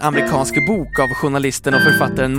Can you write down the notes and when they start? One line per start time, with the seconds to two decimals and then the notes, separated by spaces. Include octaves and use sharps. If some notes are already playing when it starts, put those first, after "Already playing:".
0.13 A#3 F4 C5 E5 A#6
0.53 C7
0.93 A#6
1.71 A2 E3 G3 G6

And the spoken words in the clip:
amerikansk bok av journalisten och författaren